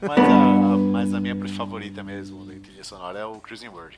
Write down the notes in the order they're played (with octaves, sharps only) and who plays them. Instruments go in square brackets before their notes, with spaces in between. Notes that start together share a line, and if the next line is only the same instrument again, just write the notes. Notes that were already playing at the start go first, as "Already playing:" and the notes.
[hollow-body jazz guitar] G2 B3